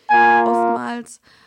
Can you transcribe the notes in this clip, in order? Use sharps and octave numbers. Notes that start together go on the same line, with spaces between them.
A#3 F4 G#5